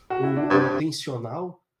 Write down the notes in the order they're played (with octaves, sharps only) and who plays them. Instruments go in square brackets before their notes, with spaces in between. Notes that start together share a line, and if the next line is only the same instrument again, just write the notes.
[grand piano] F#4
E4
D4
[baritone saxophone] G2 [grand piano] C4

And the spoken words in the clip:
ou, ou tensional?